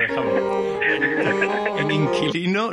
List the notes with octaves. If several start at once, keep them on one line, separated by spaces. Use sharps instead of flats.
C#4 A#4
G3 C5
A#4
G3
G4
G#4
D#3
C#3
D#3
G3
G#3
G3
G#3
G3
F3 A#4
G#4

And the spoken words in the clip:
dejamos. Eh, en Inquilino,